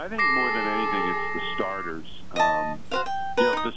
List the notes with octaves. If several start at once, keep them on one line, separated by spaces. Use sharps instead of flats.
G#4 A4 D6 A#6 C7
D#5 A5
F#4 C5 F5
G5
B4 A#5
D#4 D#6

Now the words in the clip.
I think more than anything, it's the starters. Um, you know, if the